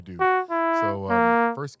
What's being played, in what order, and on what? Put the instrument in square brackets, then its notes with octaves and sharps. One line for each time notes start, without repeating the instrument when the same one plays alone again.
[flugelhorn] F#4
E4
A#3